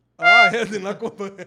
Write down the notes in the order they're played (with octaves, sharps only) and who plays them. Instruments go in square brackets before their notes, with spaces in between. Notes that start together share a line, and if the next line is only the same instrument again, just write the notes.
[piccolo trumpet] F5